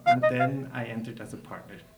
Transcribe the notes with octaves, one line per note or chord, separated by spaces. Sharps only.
F5
D#5
F5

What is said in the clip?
and then I entered as a partner